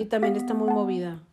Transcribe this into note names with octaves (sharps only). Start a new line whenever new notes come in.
B3 G4 F5 B6
F#5 A5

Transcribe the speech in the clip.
Y también está muy movida.